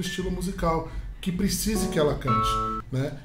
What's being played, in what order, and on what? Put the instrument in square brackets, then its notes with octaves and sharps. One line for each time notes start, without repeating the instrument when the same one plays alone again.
[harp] A6
[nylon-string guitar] D2 B2 F#4
[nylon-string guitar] A2 [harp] C#6 E6 C#7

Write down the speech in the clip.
estilo musical que precise que ela cante. Né?